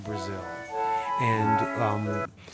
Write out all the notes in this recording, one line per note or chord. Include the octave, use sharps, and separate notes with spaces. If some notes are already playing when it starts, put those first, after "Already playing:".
E4 B4 E5
F#5
C#5 E5
D5 F#5
E4 A4 C#5 F#5 A5
A5
G#5 B5
C#4 E4 G#4 C#5 F#5 A5
E5 G#5
E5 G#5
E4 G#4 B4 C#5 E5